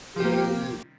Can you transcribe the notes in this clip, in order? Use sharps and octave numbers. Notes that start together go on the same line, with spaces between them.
F3 A#3 G4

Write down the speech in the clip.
el,